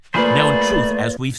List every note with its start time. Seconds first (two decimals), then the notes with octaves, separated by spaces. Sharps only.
0.14 A3 A#3 F4 G#4 B4 C5 D5 B5